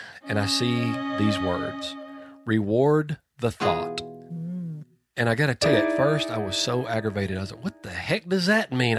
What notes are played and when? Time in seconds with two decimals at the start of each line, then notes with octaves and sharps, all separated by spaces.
0.24 C#4 D#5
3.60 B2 E3 B3 F4 G#4 D#5
5.62 D#4 E4 G#4 D5